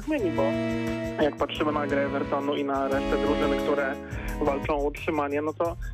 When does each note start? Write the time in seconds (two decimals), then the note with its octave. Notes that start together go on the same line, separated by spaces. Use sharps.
0.18 A#2 A#3 E4 A#4 E5
1.50 A#2 G#3 C#4 E4 B4
2.82 G#3 C#4 E4 G#4 C#5
4.13 G#3 B3 D#4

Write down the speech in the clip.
zmieni, bo jak patrzymy na grę Evertonu i na resztę drużyn, które walczą o utrzymanie, no to,